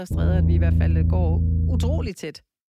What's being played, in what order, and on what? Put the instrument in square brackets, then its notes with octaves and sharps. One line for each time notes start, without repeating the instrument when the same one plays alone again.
[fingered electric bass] A1 E2 D#3